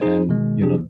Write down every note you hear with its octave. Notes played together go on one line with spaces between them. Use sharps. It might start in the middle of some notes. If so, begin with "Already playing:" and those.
D#4 G#4 C5
B2 D#3 G#3
C3 F#3 D4 G4 G#4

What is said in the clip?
and you know,